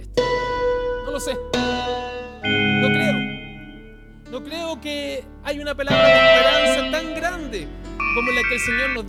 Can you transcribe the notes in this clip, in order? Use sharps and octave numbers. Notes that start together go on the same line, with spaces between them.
B4
B3
G#2 C#3 G#3 C4 F#5 C7 D#7 G7
C4 E5
C#6 D6 D7 D#7
B6
F6 G6 C#7 E7
F#6 A6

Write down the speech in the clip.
esto. No lo sé. No creo. No creo que hay una palabra de esperanza tan grande como la que el Señor nos